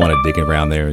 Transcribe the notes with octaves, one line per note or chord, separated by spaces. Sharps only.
D5
D6
D5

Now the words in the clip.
want to dig around there